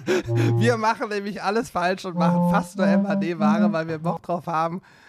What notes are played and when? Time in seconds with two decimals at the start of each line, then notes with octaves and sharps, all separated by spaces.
0.24 A#2
2.14 F3
2.76 G3
3.08 G3
3.39 G#3
3.55 G#3
4.02 E3